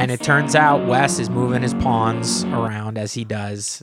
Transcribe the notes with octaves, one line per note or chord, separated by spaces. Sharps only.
A#3 D#4
C#3
C#4
F#3
F3
F#2
F#2
C#3
A#3
F#2
C#4
F3
A#3
F#2
C#4